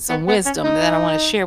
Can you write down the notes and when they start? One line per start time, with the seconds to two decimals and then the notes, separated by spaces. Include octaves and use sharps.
0.09 B3
0.28 B3
0.45 C#4
0.64 D#4